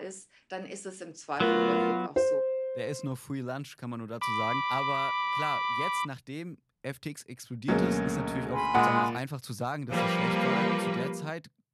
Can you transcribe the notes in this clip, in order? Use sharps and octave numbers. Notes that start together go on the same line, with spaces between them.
F#3 A3 B3 F4 F#4 A#4
C5
B5 D6
D2 B2 F#3 G#3 A#3 C#4
G#5 B5 C6
A#2 G#3 F#5
F3 G3 A#3 B4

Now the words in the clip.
ist, dann ist es im Zweifel häufig auch so. Der ist nur Free Lunch, kann man nur dazu sagen. Aber klar, jetzt nachdem FTX explodiert ist, ist natürlich auch sozusagen auch einfach zu sagen, dass es schlecht war. Zu der Zeit